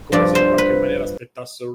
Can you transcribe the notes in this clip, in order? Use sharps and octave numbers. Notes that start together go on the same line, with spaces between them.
G2 F3 D5
C5
B4